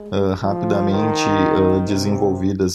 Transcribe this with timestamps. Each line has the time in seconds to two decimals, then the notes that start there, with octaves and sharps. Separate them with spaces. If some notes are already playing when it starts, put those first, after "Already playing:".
Already playing: G#3
0.43 F3
0.90 D#3
1.85 C3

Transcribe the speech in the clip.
Uh, rapidamente uh, desenvolvidas.